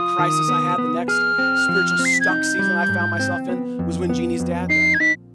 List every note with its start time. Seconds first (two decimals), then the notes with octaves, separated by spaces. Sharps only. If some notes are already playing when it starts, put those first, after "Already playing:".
Already playing: F4 D#6
0.19 D#3
0.49 B3
0.78 B3
1.08 G#4 F6
1.38 C4
1.69 F3
1.99 C4
2.05 C7
2.13 B6
2.20 G#6
2.29 D#4 G6
2.59 G3
2.89 G#2
3.19 C4
3.49 B3
3.79 F2
4.09 B3
4.40 F2
4.69 D#4 C7
4.94 G#6
5.00 D#4 B6